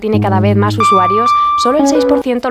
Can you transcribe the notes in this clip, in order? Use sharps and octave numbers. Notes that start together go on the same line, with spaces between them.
G#2
D6
D6
C#4
B4